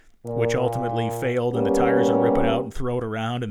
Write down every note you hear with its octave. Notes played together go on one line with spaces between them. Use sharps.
A#2
G3 A#3 B3 C#4 G4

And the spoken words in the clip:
which ultimately failed, and the tires would rip it out and throw it around, and